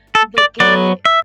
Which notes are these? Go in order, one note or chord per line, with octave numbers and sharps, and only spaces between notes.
A4
D5
F#3 B3 D5
E5